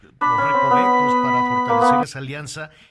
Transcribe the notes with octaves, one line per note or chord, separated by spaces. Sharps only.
D4 B5
C#4
C4
B3
A#3
B3